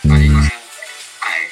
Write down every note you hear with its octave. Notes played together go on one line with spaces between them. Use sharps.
D2